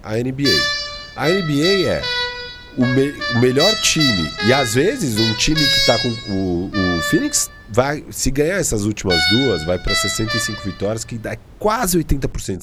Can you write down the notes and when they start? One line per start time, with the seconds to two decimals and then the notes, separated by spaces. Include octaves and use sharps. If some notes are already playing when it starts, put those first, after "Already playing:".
0.45 D5
1.24 E5
1.63 E5
2.03 B4
2.82 C#5
3.20 D5
3.59 E5
3.99 E5
4.38 G#4
5.17 B4
5.56 C#5
6.74 D5
9.10 F#5
9.88 E5
10.27 D5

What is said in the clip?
a NBA. A NBA é o, me- o melhor time. E às vezes um time que tá com. O, o Phoenix vai. Se ganhar essas últimas duas, vai pra 65 vitórias, que dá quase 80%.